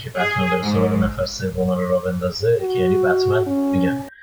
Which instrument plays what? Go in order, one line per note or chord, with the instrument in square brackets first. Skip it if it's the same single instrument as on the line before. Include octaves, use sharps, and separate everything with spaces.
[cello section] G#4
G#2
[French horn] F#4
C#4